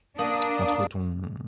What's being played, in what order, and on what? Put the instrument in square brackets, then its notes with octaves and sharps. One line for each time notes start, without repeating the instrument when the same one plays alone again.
[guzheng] A#3 [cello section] D4 [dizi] D#6